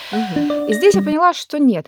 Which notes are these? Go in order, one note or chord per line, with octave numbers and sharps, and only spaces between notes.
F#5
D4
D5
A#6
G3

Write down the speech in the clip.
Mm-hmm. И здесь я поняла, что нет.